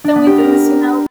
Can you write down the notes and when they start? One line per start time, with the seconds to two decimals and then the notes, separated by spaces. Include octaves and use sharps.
0.04 D4
0.16 B3
0.27 G4
0.38 A#4